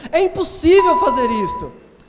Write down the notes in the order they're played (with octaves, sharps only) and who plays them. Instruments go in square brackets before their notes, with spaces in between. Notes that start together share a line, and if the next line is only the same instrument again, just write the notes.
[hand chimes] B5